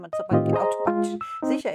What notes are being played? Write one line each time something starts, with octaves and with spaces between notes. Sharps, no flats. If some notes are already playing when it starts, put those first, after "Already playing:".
D#5
A2 D#3 C4 F4 G4 D#5
G#4 C5 D#5 A#5
G#3 F4
E6
C4 D#4